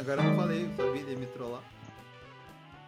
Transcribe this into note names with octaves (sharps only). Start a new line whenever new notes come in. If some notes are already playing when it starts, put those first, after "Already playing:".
D#3 F#3 G#3 D5 D6 B6
G4 B4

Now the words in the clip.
Agora eu não falei, eu sabia ele ia me trollar.